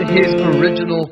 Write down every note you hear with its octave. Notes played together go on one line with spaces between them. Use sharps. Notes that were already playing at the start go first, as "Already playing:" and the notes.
Already playing: A3 D4
F3
F3
A3
F3